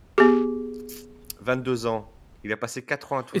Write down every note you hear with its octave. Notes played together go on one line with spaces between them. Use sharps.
B3 G4 G#4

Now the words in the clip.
22 ans. Il a passé 4 ans à Toulon.